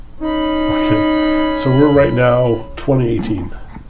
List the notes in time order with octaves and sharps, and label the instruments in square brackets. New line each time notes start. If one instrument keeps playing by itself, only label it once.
[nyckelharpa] C#4 B5 [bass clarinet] D#4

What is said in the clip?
Okay. So we're right now 2018.